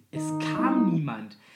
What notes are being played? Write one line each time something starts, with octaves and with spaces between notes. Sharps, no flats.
D#3 D#4
G3 B3 D#4 E4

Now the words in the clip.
Es kam niemand.